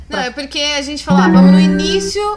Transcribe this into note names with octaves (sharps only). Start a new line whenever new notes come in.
F#3
F#4
E4
F#3
G4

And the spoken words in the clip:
Não, Pra- é porque a gente falou, ah, vamos no início,